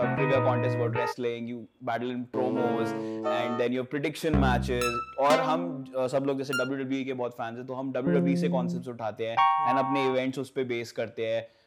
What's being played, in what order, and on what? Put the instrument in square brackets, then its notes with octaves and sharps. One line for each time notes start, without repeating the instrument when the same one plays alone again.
[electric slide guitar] C3 A3 F#4
[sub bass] D3 [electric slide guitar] D#4 B4 D#5
[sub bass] A#2
[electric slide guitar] G#4 A#4 A5
[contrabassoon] A2
[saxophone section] C#3 A#3
F#4 A4 D#5
[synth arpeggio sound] C2
E6
C4
F6
[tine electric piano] F3
G5 A#5 C#6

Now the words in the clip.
have trivia contests about wrestling, you battle in promos, and then your prediction matches. और हम uh, सब लोग जैसे WWE के बहुत fans हैं तो हम WWE से कॉन्सेप्ट उठाते हैं एंड अपने इवेंट्स उस पर बेस करते हैं